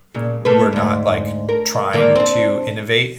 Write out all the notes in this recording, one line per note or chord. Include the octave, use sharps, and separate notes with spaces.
A#2 C#3
A3 A#3 B4
D2 G#2
A#4
D3 D#3 A#3
C4 D4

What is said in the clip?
we're not like trying to innovate